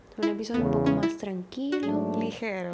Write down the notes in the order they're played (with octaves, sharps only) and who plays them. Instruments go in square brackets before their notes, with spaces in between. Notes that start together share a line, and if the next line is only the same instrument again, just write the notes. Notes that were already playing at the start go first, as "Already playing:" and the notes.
[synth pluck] E4
[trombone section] E2 C#3 E3 [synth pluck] B3
[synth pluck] C#4
E4
F#4
[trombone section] G#2 F#3 A3 D4 [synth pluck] G#4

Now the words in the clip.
un episodio un poco más tranquilo. Ligero.